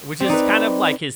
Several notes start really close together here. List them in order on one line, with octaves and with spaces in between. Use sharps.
C4 D5 D#4 B4